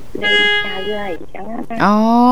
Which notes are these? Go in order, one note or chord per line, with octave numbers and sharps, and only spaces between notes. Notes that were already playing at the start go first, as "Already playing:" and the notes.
G#4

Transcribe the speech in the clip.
លេងចៅហើយអញ្ចឹងណាអូ